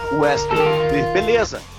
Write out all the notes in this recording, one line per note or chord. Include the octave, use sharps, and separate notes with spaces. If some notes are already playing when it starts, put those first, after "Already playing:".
Already playing: A#4
D3
D#3 A4
G4
F4
F4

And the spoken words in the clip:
O Wesker. Ele, Beleza,